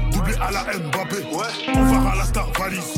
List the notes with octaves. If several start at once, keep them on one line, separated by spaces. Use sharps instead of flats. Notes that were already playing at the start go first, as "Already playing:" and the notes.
C4